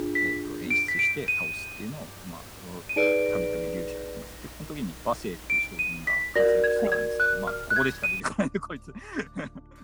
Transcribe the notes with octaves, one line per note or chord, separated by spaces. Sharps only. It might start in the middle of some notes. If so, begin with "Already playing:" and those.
Already playing: D4 F4 G#4
B6
D7
B6
D7
D#7
D#7
D#4 G#4 B4 D5 D7
D7
D#7
B6
F#4 A#4 D5 A#6
G#6
G#6
F#6
F6
F#6
G#6
D#7